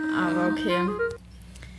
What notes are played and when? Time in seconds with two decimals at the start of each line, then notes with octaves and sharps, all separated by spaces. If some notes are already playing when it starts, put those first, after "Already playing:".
Already playing: D#4
0.58 D#4
0.69 F4
0.88 G#4
0.99 A#4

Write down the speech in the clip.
aber okay.